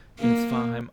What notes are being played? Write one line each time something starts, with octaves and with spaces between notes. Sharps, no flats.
A#3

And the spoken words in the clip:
ins Pfarrheim